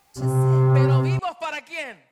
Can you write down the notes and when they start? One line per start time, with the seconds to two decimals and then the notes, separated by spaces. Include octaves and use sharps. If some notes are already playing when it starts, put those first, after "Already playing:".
0.20 C3